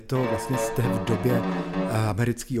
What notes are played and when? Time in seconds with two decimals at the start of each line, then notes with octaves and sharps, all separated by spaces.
0.15 A#2
0.23 A2
0.53 A2
0.84 F#2
1.07 F2
1.29 F#2
1.43 F#2
1.52 F2
1.73 F#2